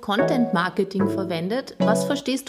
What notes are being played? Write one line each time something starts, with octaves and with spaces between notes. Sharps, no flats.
E3 A3 D#4 F#4 C#5
G#2 D#3 F#3 A3 E4
C#3 F#3 C#4 E4 B4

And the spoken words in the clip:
Content Marketing verwendet. Was verstehst